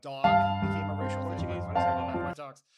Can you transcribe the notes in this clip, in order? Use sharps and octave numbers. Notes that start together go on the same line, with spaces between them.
G2 F5 A5
G2
C4
F2
C4 F5 A5
F3